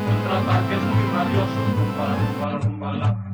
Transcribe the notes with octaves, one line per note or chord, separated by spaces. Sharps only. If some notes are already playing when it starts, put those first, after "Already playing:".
Already playing: G#2 G#3 B3
E4
C5
C5
C3 E3 A3 C4 D5
E5
E5
D5
F5
B5
C6
B5
A5
C5
B2 A3 C4 B4
E5
F5
G#5
A5